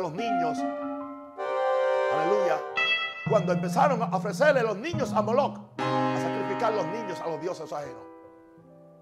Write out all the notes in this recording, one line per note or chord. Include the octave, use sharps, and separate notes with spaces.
C4 F5
C#4 D5
G4 A#4 C5 D5 F#5 G5
E5
D#3 F3
B2 G#3
C3 D#4 G#5 C6